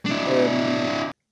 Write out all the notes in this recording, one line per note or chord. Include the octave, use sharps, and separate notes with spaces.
D4 E4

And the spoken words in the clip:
um,